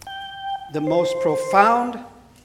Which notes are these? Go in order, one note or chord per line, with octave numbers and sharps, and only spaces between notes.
G5
C5